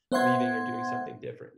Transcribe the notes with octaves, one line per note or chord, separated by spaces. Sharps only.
B3 C5 E5 F#5 C6 G#6